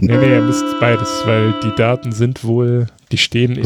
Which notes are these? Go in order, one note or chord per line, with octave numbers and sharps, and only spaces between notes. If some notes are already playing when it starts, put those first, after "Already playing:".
D4 E4 C5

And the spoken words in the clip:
Nee, nee, er misst beides, weil die Daten sind wohl, die stehen in.